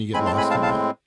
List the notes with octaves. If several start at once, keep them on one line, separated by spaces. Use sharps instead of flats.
A2 G#3 C4 G#5 B5
A5 C6
G#5 B5
F5 A5
F5 A5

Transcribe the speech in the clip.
You get lost in that,